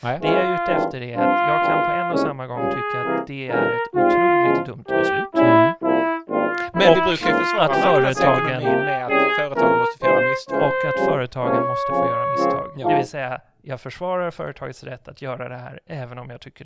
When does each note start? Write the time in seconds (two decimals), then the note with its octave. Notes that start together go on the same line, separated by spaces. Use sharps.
0.22 G#1 G#2 E3 G#3 C#4 F4
0.69 G#1 G2 E3
1.15 G2 F3 C4 F4
1.62 G#1 G2 E3
2.09 C2 A#2 G#3 C#4
2.55 C#2 C#3 G3 G#4
3.02 C2 C3 E3 A#3
3.49 G1 F2 C#3 E3 G3 A#4
3.96 G#2 G3 C4 F4
4.42 E2 C#3 F3 G#3
4.88 C2 C3 E3 G4
5.35 G#2 G3 C#4 E4
5.82 C2 A#2 F3 E4
6.29 G#1 G2 G3 A#3 F4
6.75 G1 F2 C3 F3 E4
7.22 G#2 E3 A#3 C#4 F4
7.69 C#2 C3 E3 G4
8.15 G1 F2 C#3 F3 C4 G#4
8.62 C2 C3 F3 A#3 G4
9.09 C2 C3 G3 C#4 G#4
9.56 F2 C#3 E3 A#3 C#4 A#4
10.02 G1 F2 E3 G3 C5
10.49 C#2 C#3 E3 G#3 C#4 C5
10.96 F2 C#3 G3
11.42 C#2 C3 F3 A#3 C#4 C#5
11.89 F2 C#3 F3
12.36 C#2 C#3 F3 C4
12.83 G#2 F3 A#3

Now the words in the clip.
Nej. Det jag är ute efter är att jag kan på en och samma gång tycka att det är ett otroligt dumt beslut. Mm. Men Och vi brukar ju försvara att marknadsekonomin med att företag måste få göra misstag. Och att företagen måste få göra misstag. Ja. Det vill säga, jag försvarar företagets rätt att göra det här, även om jag tycker